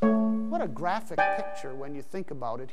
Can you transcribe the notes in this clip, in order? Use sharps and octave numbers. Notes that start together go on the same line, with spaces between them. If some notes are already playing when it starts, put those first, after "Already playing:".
A3 C#5
D5 G5 G#5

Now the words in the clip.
What a graphic picture when you think about it.